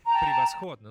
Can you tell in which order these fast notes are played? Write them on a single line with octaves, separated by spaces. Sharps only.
A#5 G5 A5